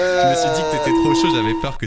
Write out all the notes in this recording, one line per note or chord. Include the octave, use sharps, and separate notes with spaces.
F5
A#5
E4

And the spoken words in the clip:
Euh... me suis dit que t'étais trop chaud, j'avais peur que